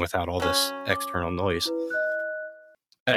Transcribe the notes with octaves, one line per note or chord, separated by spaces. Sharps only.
F#3 C#4
D6
E4 B4
D#5 F#6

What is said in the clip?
without all this external noise. And